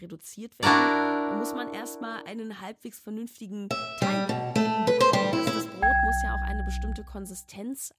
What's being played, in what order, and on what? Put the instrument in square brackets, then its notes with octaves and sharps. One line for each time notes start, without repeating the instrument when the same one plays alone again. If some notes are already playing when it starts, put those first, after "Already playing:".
[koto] D4 E4 F#4 A#4 D5
[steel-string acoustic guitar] E5
G3
B2
A3
B4
C5
G3
E4
E4
[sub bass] B1 [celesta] G5 G#6